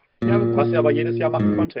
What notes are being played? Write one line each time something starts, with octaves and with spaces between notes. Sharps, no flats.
A#2
G#2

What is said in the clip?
Ja, aber Was er aber jedes Jahr machen konnte.